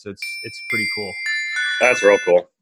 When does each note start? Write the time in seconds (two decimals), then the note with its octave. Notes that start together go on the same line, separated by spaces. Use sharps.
0.22 D7
0.70 C7
1.26 A6
1.56 F#6
1.83 E7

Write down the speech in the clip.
So it's it's pretty cool. That's real cool.